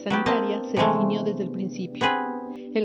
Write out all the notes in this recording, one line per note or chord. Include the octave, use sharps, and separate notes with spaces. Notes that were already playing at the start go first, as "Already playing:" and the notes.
F#3 B3 G4
A#3 C4 D#5 A5
C3 E3 F3 G#3 A3
B3 C4 G#4 B4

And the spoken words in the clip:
sanitaria se definió desde el principio, el